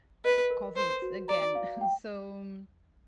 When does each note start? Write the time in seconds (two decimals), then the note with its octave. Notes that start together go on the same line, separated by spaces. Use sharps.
0.25 B4 D#5
0.50 A#4
0.76 B4 C5
1.02 F#4
1.28 D5 A#5
1.55 F5
1.81 G5